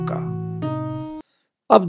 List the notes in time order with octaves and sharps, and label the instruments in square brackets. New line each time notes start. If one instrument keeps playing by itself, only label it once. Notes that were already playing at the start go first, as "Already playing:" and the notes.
Already playing: [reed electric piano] C3 E3 [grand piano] F#4
[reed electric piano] A2
[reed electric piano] C3 [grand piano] D#4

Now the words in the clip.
का। अब